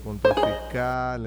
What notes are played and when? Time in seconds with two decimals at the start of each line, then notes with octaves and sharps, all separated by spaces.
0.25 C5
0.31 G#5
0.37 G#4
0.43 D#5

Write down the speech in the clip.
Control Fiscal,